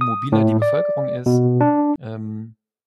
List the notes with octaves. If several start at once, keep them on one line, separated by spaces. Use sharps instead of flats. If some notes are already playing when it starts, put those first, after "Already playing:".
D#6
A2
D5
B2
D4